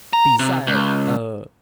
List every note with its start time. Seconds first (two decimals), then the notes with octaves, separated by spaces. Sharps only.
0.13 A#5
0.39 C3
0.67 C#2